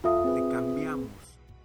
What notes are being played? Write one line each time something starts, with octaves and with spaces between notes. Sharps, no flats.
E2 F4 A4 E5 F5 D#6
C4 G#4 B4